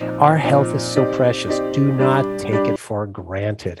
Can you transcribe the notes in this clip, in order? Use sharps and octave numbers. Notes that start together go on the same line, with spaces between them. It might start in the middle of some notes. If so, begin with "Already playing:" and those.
Already playing: A#2 F3 C4 D#4
A#2 F3 C4 D#4
C4 D#4 G4 D5
C4 D#4 G4 D5
G3 D4 G4 D5
G3 D4 G4 D5